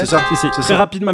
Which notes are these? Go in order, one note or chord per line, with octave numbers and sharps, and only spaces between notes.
G4 G#4 C5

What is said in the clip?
c'est ça. Si, très ça. rapidement.